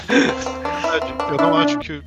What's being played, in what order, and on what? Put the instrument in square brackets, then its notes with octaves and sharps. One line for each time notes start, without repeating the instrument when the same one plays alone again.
[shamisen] B3
C4
C4
D4
E4
C4
D4
[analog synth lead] D4 [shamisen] E4
[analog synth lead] D4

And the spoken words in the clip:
verdade, eu não acho que.